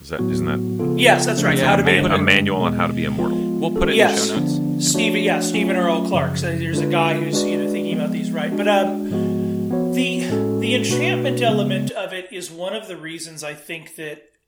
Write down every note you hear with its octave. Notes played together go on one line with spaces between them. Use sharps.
A2 F#3 B3 F#4
C#3 F3 B3 F4 A4
C#3 F3 A3 D4
F#2 D3 G#3 D4
B2 G#3 B3
F3 G#3 B3 F4
G#3 C#4 F#4 A4
D3 F3 B3 D4
F3 A3 D4 F#4 C#5
F#3 A3 C#4 F4
F#2 C#3 F3
D3 G#3 D4 F4 B4
G#3 D4 F#4 B4 D5
F3 G#3 B3
G#3 D4 F#4
G#2 F3 G#3 B3 F#4
F3 B3 F#4 C#5
A2 G#3 C#4 F#4 A4
B2 A3 D4 F#4 B4
C#3 G#3 B3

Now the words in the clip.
Is that isn't that yes, that's right. Yeah, How to a, be ma- a manual on how to be immortal? We'll put it Yes. in the show notes. Stephen, yeah, Stephen R. L. Clark. So there's a guy who's you know thinking about these right, but um, the the enchantment element of it is one of the reasons I think that